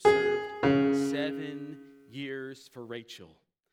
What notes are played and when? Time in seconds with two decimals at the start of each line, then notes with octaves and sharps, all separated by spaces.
0.05 G#4
0.63 C#3